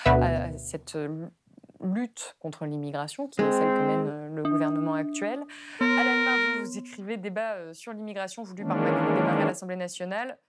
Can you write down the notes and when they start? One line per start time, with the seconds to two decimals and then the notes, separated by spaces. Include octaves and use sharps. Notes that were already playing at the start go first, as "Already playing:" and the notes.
0.06 D2 B2 B3 B4 E5
3.39 G#3 C4
4.45 D4
5.81 B3 A#4
8.60 D#3 E3 G#3 A#3 C#4 D4